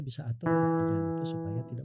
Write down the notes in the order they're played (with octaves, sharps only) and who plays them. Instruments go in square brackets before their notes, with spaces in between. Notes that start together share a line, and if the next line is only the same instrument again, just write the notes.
[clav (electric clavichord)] E3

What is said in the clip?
bisa atur pekerjaan itu supaya tidak